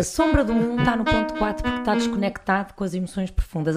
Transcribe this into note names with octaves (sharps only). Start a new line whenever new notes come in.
D#4
A#3
B3
D#4
D#4
B3
A#3